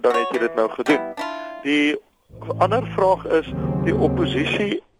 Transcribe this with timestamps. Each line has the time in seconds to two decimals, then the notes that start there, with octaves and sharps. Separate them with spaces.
0.10 F#4 C#5
0.34 E3
0.86 G3 B3 E4
1.17 D4 E4 F4
2.34 A1
3.45 D#2 C#3 F#3 C4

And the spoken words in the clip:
dan het jy dit nou gedoen. Die ander vraag is die oppositie